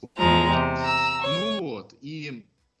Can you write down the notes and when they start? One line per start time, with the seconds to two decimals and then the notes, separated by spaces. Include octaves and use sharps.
0.17 E2 F3 G#3 A#5
0.50 C3
0.81 A#5 E6
1.22 C#5